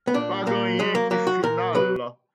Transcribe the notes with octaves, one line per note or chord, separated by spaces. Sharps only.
B3
A#2 D4
A#2 A#3
F#3 G#3
A#3
F#3 A#3
F#4
A#2 A#4
F#3 B4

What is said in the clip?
pa ganyen ki final,